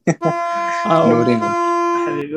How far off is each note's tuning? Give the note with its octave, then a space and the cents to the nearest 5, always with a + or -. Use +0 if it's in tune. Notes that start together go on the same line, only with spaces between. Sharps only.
F4 -35
F4 -25